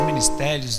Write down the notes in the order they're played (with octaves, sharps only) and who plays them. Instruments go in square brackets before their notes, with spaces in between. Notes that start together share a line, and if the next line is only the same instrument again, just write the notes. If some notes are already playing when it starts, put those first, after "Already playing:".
Already playing: [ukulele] D#4 F#4 A4 C5